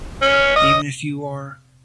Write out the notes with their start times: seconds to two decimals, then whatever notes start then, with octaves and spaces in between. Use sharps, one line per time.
0.22 C#4
0.56 D#5